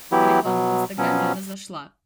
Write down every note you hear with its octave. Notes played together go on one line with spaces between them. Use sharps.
E3 F#3 B3 E4 G4
B2 F#3
B2 F3 F#3 C#4